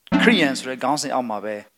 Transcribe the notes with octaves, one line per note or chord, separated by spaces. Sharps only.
F#3 A3 C4 D4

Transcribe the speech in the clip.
ခရိယန်ဆိုတဲ့ခေါင်းစဉ်အောက်မှာပဲ